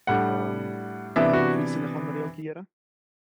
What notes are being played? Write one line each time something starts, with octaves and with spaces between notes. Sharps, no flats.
A2 G3 D4 F#5
C3 E3 B3 D4 E5
F#4